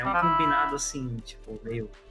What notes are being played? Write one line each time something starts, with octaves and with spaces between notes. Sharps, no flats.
G3
F3
E4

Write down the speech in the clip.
É um combinado assim, tipo, meio